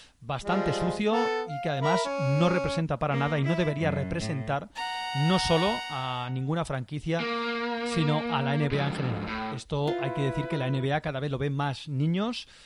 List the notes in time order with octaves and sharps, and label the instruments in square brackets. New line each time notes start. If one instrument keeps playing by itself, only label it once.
[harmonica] F3 G3 G#3
B3 A4
F5
A#4 E5 B5
C#4
[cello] A#3
E4
F#2
A2
[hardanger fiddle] F#5 A#5
[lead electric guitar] A#3
F2 G#2
A2
[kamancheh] E4 B4 [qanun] F4